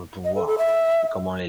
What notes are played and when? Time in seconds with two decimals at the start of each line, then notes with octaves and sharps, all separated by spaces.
0.24 D#5
0.36 A4
0.47 A4
0.58 E5